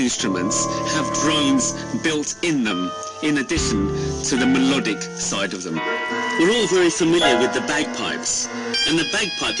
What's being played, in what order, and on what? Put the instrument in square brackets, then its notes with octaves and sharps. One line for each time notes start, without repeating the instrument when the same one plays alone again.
[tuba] D#1 [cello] E4 [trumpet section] C#5 D5 C6
[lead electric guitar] D#5
[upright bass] D2 C4 [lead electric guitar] D3 F3 [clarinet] G4
[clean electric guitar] F3 F#5 [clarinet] A#4
[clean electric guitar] D#4 F#4 [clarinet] B5
[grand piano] B4 D#5 F5 G#5 F6 G#6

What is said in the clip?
instruments have drones built in them in addition to the melodic side of them. We're all very familiar with the bagpipes, and the bagpipe